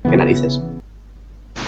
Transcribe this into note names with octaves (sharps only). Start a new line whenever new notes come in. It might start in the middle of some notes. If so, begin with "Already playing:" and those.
C#3 E3 B3